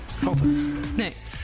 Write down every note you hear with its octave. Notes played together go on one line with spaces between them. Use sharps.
C#4
C#3
D4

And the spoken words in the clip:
vatten. Nee.